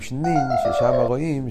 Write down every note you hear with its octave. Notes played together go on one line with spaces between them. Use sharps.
F#5
F5
E5
D5
C#5
C5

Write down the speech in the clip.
שנין, ששם רואים